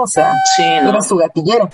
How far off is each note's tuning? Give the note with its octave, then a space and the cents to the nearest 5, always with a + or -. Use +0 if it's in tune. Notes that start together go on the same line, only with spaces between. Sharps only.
G5 -40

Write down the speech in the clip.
O sea, era su gatillero.